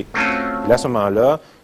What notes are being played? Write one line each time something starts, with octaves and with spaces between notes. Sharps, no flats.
A3 C4 C#4 F4 F#4